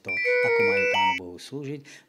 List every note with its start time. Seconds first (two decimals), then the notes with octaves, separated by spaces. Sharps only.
0.09 D7
0.17 B6
0.25 B4 C#7
0.43 C#7
0.48 A#4
0.60 D7
0.72 B4
0.77 E7
0.94 A#5 F#7